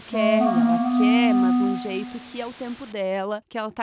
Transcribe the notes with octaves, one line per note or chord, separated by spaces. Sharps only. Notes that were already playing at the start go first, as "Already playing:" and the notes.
A3
B3
A#3
B3